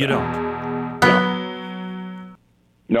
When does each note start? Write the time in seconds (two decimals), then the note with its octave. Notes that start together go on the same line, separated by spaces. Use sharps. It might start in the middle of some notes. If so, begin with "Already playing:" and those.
0.10 E2 B2
1.02 F#3 B3